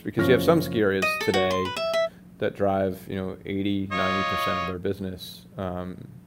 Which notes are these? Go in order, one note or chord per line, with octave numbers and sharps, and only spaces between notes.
F#1 F3 C#4 C#6 F6 A#6
D#5
A4
F#4
C6
B4
E5
E5
F4 C#5 D#5